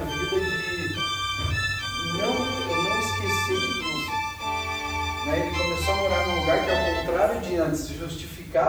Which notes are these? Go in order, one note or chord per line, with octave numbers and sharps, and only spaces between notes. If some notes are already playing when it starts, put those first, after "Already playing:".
Already playing: D4 A4
D6 G6
E6 A6
D6 G6
E6 A6
D6 G6
C4 A4
A5 D6
A5 D6
D6 G6
C6 E6
A5 D6
A3 D4 G4 A5 D6
C6 E6
G5 C6
G5 C6
C4 A4 E5 A5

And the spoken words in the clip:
vida de não, eu não esquecer de quem eu sou. Né? Ele começou a morar num lugar que, ao contrário de antes justificar